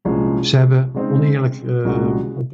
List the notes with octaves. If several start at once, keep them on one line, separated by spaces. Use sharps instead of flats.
C2 A#2 F3 G#3 C#4
C#3 G#3 C4 D#4
C2 A#2 G#3 C#4 F#4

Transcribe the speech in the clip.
ze hebben oneerlijk, eh, op